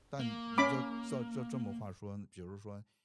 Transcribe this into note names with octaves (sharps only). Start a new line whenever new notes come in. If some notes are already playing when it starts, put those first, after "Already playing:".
A#3
C#4 B5 D6